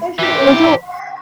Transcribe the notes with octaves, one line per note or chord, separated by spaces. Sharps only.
E3 G4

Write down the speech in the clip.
但是我就